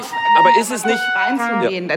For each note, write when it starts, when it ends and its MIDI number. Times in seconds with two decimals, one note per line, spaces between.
0.13 0.58 82
0.84 1.31 78
1.38 1.63 58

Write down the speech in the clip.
Ist es, aber ist es nicht reinzugehen, ja.